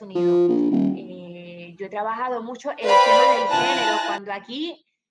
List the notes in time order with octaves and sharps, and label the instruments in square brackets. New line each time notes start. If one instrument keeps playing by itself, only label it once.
[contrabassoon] F3
A#1
D#1
[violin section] B4 C5 D5 F5 G5 B5
E4 F4 G#5 A5 F#6 A#6